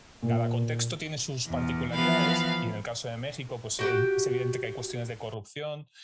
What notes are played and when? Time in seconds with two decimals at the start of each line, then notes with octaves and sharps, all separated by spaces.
0.23 A#2
1.46 E2
1.90 E3 F3 B3 F5 B5
3.79 F#4 G4 G5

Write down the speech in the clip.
cada contexto tiene sus particularidades y en el caso de México, pues es evidente que hay cuestiones de corrupción